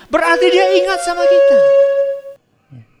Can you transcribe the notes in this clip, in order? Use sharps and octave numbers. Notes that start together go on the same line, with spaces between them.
B4
C#5
F5
C#5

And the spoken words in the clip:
Berarti dia ingat sama kita.